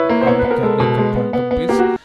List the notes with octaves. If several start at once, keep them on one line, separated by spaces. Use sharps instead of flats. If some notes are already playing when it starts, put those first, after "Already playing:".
Already playing: E4 B4 C#5
A#3
C5
B3 C#5
B4
B3
A#4
G#3 A4
B2
G#3
B3
B3
B3
A#3 G4
F#4